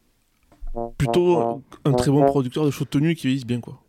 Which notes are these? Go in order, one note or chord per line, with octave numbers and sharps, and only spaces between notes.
A#2
A#2
A#2
B2
C#3